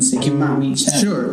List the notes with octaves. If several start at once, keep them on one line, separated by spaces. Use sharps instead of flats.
C#3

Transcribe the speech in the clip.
So keep in mind, we each have Sure.